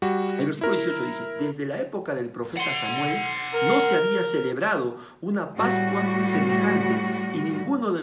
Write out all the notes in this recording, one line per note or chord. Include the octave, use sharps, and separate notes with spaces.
G3 F#4
E4 A#4
F#5 C6
A#4
A2 G3 F#4